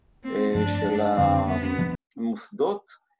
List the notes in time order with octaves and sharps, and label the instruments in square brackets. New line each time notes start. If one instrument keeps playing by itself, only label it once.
[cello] C4
[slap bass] G2 F3 A3 [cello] D4
[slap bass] F2 D3 G3 D4 [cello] C4
[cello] B3
[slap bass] F3 B3 D4